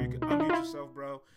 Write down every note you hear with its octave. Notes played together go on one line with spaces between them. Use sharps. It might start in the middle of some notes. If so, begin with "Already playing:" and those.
Already playing: C#2 B2
D#4
D4
D#4
F4
E4